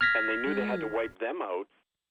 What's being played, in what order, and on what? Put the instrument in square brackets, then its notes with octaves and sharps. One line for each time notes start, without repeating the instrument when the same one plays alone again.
[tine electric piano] F6 G#6 A#6 B6